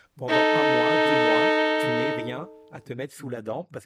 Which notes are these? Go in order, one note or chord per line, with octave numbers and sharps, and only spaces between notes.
D#4 A4